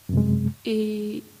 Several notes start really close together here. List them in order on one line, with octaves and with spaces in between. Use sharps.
F#2 C3 G#3